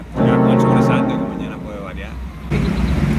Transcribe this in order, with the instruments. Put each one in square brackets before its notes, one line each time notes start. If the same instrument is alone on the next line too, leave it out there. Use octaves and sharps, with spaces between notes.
[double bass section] C3 D#3 F#3 A3 C4 C#4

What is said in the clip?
te da con el sobresalto de que mañana puede variar.